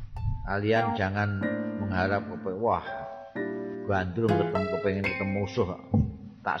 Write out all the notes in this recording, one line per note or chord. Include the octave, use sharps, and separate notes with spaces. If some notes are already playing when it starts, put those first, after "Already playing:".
A5
A#3 D4 F5 G5
F6
A2 A#3 D4 C5 D5 A#6
C#5 E5 G5 G6
A#2 G3 D4 E4 A6 A#6
E3 F4 G#4
E5
C4 C7 C#7 D#7